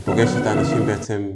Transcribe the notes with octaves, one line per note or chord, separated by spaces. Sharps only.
D3 F#3 B3 E5
F#5
F#5
C#3 E3 A#3 E5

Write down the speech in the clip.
פוגש את האנשים בעצם